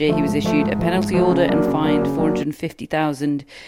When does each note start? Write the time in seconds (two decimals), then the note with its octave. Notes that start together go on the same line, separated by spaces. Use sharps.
0.08 F3 A3
0.26 G#2
0.44 F3 A3
0.61 G#2
0.79 F3 A3
0.96 G#2
1.14 F3 A3
1.30 C#3
1.48 F#3 A#3 D4
1.66 C#3
1.83 F#3 A#3 D4
2.00 C#3
2.18 F#3 A#3 D4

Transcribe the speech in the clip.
year, he was issued a penalty order and fined 450,000